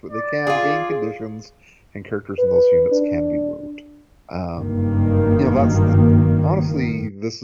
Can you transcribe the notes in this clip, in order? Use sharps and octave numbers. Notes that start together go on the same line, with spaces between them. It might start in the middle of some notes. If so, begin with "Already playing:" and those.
D5
F4 G#4
B4
D4
F#1 G2 D#3 A#3